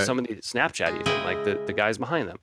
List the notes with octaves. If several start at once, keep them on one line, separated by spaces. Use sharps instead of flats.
G#3
C#3 G#3 E4 D#5 G5